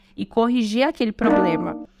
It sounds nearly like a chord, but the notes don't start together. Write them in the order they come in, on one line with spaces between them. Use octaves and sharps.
A#3 D#4 D4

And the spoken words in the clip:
e corrigir aquele problema.